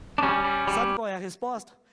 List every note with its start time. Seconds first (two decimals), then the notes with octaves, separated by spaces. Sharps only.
0.18 D4
0.23 G3 C#4
0.44 G3
0.67 G3